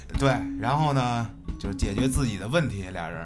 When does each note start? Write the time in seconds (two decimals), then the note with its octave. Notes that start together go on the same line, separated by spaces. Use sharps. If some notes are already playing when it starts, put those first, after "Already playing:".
0.14 C#4
1.48 D#4
1.64 C#4
1.82 C#4
1.98 C4
2.15 C4